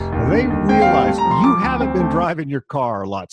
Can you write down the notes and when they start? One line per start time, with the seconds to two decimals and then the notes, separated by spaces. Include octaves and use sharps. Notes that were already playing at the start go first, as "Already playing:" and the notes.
Already playing: F1
0.12 D#2
0.31 D3
0.50 D#2
0.69 C4 G5
0.82 F5
0.88 G3
0.93 F5
1.06 A3
1.18 A#5
1.25 F3
1.31 C6
1.44 F3 D6
1.62 D2
1.81 C4
2.00 A3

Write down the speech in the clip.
They realize you haven't been driving your car a lot.